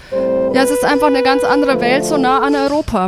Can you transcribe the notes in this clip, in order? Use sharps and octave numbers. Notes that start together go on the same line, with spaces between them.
A2 G3 C4 C5
B4
B4
D2 D3 F3 A3
A4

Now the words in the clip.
Ja, es ist einfach eine ganz andere Welt, so nah an Europa.